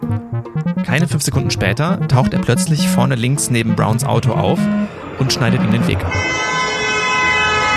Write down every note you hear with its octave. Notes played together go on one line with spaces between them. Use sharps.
G#2
A#2
D#3
F3
F#3
F3
C#3
A#2
F#2
G#2
G#2
A#2
F3
D#3
C#3
G#3
F#3
F#3
F#3
F3
D#3
C3
C#3
C#3
C3
D#3
F#3
G#3
F#3
F#3
F#3
F3
F#2
F2
F#2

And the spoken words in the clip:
Keine fünf Sekunden später taucht er plötzlich vorne links neben Browns Auto auf und schneidet ihm den Weg ab.